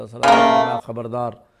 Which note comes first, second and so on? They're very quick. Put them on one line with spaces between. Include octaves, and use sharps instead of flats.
C#3 A#3 A3